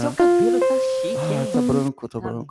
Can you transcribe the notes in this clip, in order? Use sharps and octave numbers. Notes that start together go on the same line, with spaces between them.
F4
C5
B3